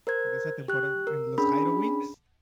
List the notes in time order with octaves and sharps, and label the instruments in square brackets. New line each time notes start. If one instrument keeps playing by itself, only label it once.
[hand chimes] A#4 C5 G#6
G4 F#6
A#4
C#4 D4 G#4 B5